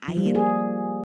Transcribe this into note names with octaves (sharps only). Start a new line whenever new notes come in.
F3
G3
A#3
G#4